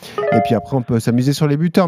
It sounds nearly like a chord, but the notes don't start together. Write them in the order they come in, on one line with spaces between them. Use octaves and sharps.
G#4 E5 D5 F5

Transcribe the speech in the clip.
Et puis après, on peut s'amuser sur les buteurs.